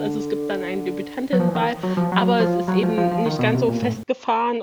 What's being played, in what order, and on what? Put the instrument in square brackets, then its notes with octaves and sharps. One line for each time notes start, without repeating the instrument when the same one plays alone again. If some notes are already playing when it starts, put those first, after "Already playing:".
Already playing: [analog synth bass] D3
F#3
F3
E3
D#3
F#3
F3
F#3
F3
F#3
F3
F3
F3
D#3
B2
C3
A#2
A2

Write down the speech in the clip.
also es gibt dann einen Debütantinnenball, aber es ist eben nicht ganz so festgefahren